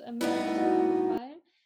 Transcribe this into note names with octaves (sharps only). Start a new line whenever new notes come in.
A2 G3 B3 D#4 E4
F#4